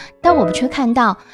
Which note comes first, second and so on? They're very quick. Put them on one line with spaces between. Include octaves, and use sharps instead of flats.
E5 B4 D#4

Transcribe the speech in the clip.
但我们却看到